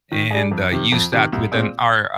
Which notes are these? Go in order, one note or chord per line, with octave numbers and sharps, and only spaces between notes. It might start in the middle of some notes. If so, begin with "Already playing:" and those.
D#3
G3 D4 G#4
F2
C3 D#3
F2
C3 D#3
C2
A#2 G#3 C4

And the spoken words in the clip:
and uh, use that within our